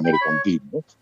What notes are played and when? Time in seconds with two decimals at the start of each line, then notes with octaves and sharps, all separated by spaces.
0.04 G5
0.13 B5
0.21 C#5